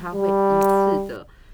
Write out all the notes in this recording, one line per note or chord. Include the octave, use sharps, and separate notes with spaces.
G3